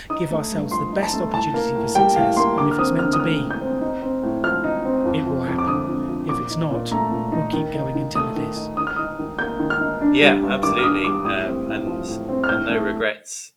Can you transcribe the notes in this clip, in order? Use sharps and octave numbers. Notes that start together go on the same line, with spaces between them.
D#4 D#6
A3
G2
F3 C6
D#4
A5
A3
A2 A5
A#3
A2
G3 G5
A2 F5
A#3 C6
D3 D6
F6
C4 D#6
D3 F6
D#6
A3 F6
D3
G6
C4
D#4
C4
A2
F3 F6
D#4
C4
F2
F3
F2
D6
D3 D#6
F2
F3
A#2 D6
D#4
A#2
A3 A#5
A#2
D#4
D#3
D#4
D#3
A3 D#6
D#3
D#4
D#3 D#6
F6
D#4 D#6
D#3
A#3 G6
D#3
F6
D#4
D4
G3
G2
D#3 D6
F6
D4 D#6
G3 D6
A2 D#6
C4
A2
F3
A2
C4
F6
A2 G6
A3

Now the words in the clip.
give ourselves the best opportunity for success. And if it's meant to be, it will happen. If it's not, we'll keep going until it is. yeah, absolutely. Um, and and no regrets